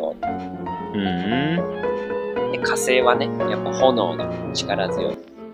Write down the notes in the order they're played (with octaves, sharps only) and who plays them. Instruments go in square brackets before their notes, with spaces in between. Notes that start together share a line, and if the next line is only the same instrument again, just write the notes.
[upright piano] F5
F#2 F#5
F3
A#5
G#3
F2 F#5
F3 F5
G#3 C#5
G#3 B4
G#3 B4
B2 B4
G#3 A#4
G#3
A#4
A#2
F#3 C#5
F#3
C#5
A#2
F2 D#5
C#3
F3
B4
G#3 C#5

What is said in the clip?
と。うん。で、火星はね、やっぱ炎の力強い、